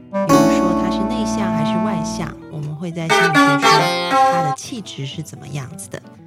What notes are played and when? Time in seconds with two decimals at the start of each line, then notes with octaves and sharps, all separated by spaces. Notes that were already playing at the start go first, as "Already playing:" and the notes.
0.13 G3
0.29 A#1 A3 C#4 D4 E4 F#4
3.10 G#3 G4
3.35 C#4
3.62 A3 G4 A4
3.79 F3
4.11 C4